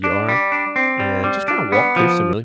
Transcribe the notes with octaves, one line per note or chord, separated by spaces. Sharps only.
D4
G3
D4
C4
G3
G3
D4
B3
F3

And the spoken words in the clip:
you are, and just kind of walk through some really